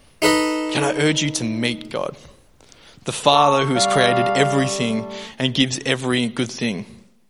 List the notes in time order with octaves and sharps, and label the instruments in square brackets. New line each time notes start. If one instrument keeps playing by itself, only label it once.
[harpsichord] D#4 A4 B4 D#5
[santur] A3 A4
[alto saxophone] G3 [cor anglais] F5